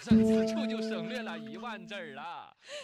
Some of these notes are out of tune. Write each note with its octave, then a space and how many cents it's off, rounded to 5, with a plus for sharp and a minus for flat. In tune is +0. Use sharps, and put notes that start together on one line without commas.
A3 +10